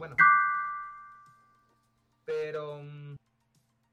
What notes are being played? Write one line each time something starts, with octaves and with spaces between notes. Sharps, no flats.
D6 F#6 G6 B6 C7